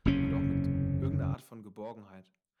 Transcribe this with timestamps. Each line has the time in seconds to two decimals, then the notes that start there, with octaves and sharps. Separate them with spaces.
0.05 F#1 E2 C3 C#4